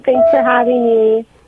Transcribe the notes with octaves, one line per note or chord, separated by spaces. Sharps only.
E5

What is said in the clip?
Thanks for having me.